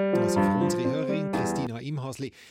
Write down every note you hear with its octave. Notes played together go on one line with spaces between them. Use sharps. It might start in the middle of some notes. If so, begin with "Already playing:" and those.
Already playing: G3
F3
G2
F3
C4
G3
E2